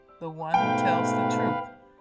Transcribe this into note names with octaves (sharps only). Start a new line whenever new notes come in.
G#2 B2 A3 B4 F5 G5